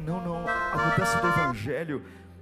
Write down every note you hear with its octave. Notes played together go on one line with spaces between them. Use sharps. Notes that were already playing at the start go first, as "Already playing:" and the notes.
A#3
A#3
C5 E5
F4
A#3 A#4 D5
E5
A#3 A#4 D5
F4 A#4 D5
F5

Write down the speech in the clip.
Não, não. A mudança do evangelho